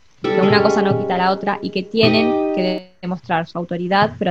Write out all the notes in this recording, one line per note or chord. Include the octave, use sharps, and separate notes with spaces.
G3 A4 D5
G3 G#3 C#4
D#4 G4 D#5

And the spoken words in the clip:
que una cosa no quita la otra y que tienen que demostrar su autoridad, pero